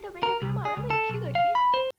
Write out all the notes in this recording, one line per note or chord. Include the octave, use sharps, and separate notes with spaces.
A#4
C2
G#4
C#2
A4
B1
F5
B5
C5